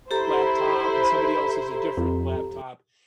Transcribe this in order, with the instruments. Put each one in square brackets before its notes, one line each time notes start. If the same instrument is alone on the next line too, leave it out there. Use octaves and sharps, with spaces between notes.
[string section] E4 C5 [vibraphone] G4 A4 A#5
[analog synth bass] F2